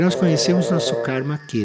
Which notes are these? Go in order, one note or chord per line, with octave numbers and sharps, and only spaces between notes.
A#2
C3
A#2
C3
A#2
C3
A#2
C3
A#2
C3
A#2
C3
A#2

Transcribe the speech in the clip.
nós conhecemos nosso karma aqui,